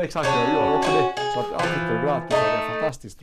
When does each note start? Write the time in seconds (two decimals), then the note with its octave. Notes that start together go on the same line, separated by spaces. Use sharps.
0.23 F#3 C#4 D4
0.82 C#4 F4 F#4
1.17 G#4
1.59 E3 F3
2.31 A3 D#4